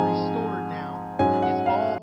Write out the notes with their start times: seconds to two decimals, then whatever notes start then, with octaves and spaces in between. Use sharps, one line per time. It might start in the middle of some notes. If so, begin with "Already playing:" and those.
Already playing: G#2 F3 G#3 C4 G#5 A#5
1.19 G#2 F#3 C#4 G#5
1.42 F#5
1.66 F5